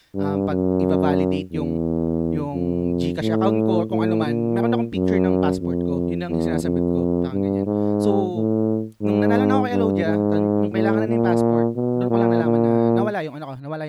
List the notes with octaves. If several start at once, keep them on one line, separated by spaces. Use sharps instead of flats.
G2
F#2
E2
F2
A2
A2
A#2
F#2
F2
E2
F2
G2
G#2
A2
G#2
G2
G#2
A2
A#2
B2
A#2
A#2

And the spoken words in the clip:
um, pag i-validate yung yung GCash account ko, kung ano man, meron akong picture ng passport ko. Yun ang sinasabit ko, parang ganyan. So, nung nanalo na ako kay Elodia, yung kailangan na ng passport, doon ko lang nalaman na nawala yung ano ko, nawala